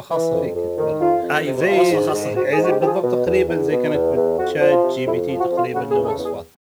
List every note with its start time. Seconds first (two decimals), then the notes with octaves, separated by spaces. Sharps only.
0.11 E3
0.33 F2
0.56 F2
0.78 D#3
1.01 F2 F4
1.23 F2
1.46 C3
1.68 F3 F4
1.91 G#2
2.13 G#2
2.35 G#2 F#4
2.53 G#4
2.58 G#2 F#4
2.70 G4
2.81 F3 G4
2.86 G#4
3.03 B2
3.26 E2
3.48 E2
3.71 B2
3.94 E2
4.16 E2
4.39 F2 F#4
4.61 F3
4.72 F4
4.84 C3
5.06 F2 E4
5.29 F3
5.40 F#4
5.52 F2
5.57 F4
5.74 C#3 F#4
5.91 G#4
5.96 E2
6.03 G#4
6.08 A4
6.19 E2
6.24 G#4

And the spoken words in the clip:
خاصة فيك برضو. أيوه زي وصفة خاصة فيك. يعني بالضبط تقريبا زي كأنك ب ChatGPT تقريبا للوصفات.